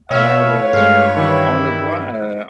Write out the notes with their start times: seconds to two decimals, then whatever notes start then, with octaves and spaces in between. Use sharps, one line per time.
0.11 B2 F4 B4 C#5 E5 E6 F6
0.73 G2 G#3 A3 F5
1.17 D#3 E3 G3 E4